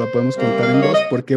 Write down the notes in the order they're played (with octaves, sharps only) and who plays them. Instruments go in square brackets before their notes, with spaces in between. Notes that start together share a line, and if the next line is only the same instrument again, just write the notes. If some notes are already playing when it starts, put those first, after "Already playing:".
Already playing: [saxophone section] C5
C3 G3 A#3
F5
D#5
C#5
D#5